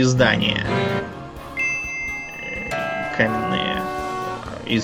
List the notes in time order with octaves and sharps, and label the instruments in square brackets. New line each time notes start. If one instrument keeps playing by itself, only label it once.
[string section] G#1 G#2 F3
C3 F#3 G3 A3 B3 F4
[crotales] C7 E7
[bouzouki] D3 [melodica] E5
[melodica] F#4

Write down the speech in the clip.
издания э, каменные из